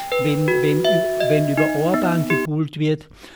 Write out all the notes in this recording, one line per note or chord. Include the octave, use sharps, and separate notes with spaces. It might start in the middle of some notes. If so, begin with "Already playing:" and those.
Already playing: G5
B4
F#4
E5
D#5
D#4
B3
G4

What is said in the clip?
wenn, wenn, wenn über Orban gebuhlt wird